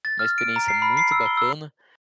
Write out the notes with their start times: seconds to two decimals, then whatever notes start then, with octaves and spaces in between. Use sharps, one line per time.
0.05 A6
0.19 F6
0.38 D7
0.56 A#5
0.68 C7
0.82 B5
0.97 C7
1.12 E6
1.26 G7
1.37 E6